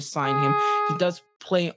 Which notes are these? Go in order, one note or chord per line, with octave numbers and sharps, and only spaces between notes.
G#4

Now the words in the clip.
sign him. He does play